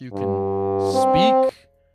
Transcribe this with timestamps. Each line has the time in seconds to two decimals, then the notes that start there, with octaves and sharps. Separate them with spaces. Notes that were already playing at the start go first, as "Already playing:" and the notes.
0.12 G2
0.94 C4